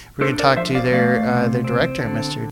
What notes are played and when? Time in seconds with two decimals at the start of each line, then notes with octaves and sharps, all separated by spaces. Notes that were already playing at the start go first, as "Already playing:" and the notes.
0.21 D4 A4 C5
0.39 A#4 D5
0.56 F3 C5 E5
0.75 D5 F5
0.92 A3 D5 F5
1.28 C3
1.64 C4
1.99 D3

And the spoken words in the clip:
we're going to talk to their uh, their director, Mr.